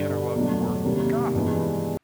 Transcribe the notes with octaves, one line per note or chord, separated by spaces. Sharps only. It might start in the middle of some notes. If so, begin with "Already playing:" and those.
Already playing: G2 D3 G3
E2 B2 F#3 A3 D4
C3 D#3 G3 A#3
G2 E3 G#3 B3